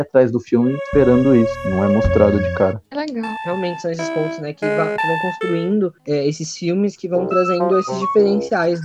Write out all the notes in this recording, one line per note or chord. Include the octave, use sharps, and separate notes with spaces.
C#5
D#1
F2
A5
E4
G#3
A5
A4
C2
E6
F3
D#6
C3
C#6
C#2